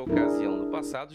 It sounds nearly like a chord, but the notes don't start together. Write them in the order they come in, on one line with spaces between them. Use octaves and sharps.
E4 A#4 D4 G#4